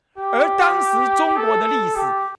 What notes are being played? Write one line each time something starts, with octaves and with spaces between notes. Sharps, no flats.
G4
A4
G4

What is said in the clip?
而当时中国的历史